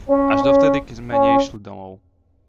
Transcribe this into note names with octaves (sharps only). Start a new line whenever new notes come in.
C#4
C#4
C#4